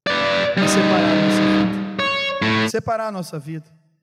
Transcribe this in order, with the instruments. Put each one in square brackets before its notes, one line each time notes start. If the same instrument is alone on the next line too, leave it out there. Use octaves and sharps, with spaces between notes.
[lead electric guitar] B4 D5
G3 D#4
C#5
A2